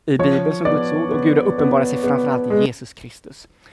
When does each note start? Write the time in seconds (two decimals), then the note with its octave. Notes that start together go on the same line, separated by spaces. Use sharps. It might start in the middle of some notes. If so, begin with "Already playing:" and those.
0.19 F3 C#5
0.65 B3 D5
1.11 B3
1.58 B3
2.04 B3
2.50 G#3